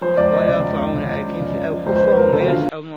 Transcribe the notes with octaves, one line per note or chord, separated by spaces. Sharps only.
F3 C5
C#2 D5
C#2 D#5
C#3 D5
C#2
C#2
C#3
C#2
F3
C#3
F3
F3
C#2 C5
C5
F3 B4
C#2 A#4
C#3 A4
F#4
D3 F4